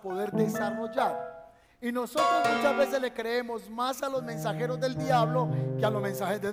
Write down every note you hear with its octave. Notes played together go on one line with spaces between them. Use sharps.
F#5
E3 G#3 A3
A#3 E5 A6
B4 E5 F5 G#5
B3 C#5 F5
A#3 B3 G4 A4
D#3
D#3
C3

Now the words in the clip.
poder desarrollar. Y nosotros muchas veces le creemos más a los mensajeros del diablo que a los mensajes de